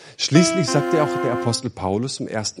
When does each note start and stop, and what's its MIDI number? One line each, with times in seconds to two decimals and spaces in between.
0.35 0.63 64
0.68 1.62 60
0.68 1.42 65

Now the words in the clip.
Schließlich sagte auch der Apostel Paulus im 1.